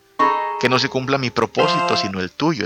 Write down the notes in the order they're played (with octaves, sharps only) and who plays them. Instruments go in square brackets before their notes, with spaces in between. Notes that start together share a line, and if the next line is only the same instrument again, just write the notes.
[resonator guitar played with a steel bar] D#4 G#4 A4 [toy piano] B5 C#6
[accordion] F3 C5 [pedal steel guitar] E5 F5 C6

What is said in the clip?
Que no se cumpla mi propósito sino el tuyo.